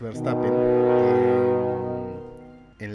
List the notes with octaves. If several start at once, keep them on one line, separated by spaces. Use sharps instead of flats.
B2 D#3